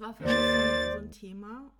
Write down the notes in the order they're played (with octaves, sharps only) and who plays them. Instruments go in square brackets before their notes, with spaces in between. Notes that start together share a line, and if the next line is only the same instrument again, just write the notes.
[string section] D#2 A6 [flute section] C5 D5